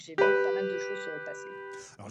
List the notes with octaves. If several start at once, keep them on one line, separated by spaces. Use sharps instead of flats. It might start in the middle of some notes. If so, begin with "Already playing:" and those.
G4 B4